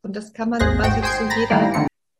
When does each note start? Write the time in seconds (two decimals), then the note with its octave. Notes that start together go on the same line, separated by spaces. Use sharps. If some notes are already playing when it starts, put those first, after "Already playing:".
0.59 G#1 D#2 G#4 C5 F#6 A#6
0.83 G#2 F#4 G5 E7
1.02 G#4 C5 G5 C6 G6 G#6
1.30 A#5 B5 A6 A#6
1.50 D#3 E3 G3 A#3 D5
1.74 D3 D#3 A3 C4 C#7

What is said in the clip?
Und das kann man quasi zu jeder